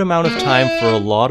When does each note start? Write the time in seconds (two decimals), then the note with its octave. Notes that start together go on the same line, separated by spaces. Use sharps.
0.25 A#3
0.37 F#4
0.48 E4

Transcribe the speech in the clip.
amount of time for a lot